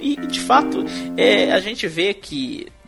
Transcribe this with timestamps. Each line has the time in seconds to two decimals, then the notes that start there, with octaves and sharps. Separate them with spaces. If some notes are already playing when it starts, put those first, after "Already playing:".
0.18 F2
0.52 C3 D#3
0.86 F2
1.20 C3 D#3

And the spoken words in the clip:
E, de fato, é, a gente vê que